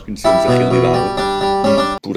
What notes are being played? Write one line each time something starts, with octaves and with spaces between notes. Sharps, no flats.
G3 E4
B2
B2
G3
G3 D4
G3
G3 C#4
D4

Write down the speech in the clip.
conhecermos a realidade e por